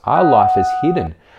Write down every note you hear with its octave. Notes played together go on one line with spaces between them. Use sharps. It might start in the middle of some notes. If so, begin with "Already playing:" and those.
D#5 F#5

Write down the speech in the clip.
Our life is hidden.